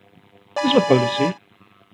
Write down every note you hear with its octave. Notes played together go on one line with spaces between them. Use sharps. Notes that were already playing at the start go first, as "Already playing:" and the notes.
D5 G#5 B5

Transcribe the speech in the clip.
Dis wat Paulus sê.